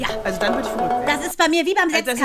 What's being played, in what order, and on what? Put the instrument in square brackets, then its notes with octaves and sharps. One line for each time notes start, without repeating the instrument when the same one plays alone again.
[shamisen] A3
E3
E3
F#3
E3
A3
B3
B3
D4